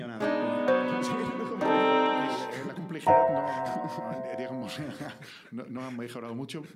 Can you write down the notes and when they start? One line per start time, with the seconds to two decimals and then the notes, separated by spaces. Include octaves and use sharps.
0.20 G#3 B3 D4 D#4
0.68 F#3 C5
1.61 G3 C4 D#4 A4
3.07 C5 E5 F#5 A#5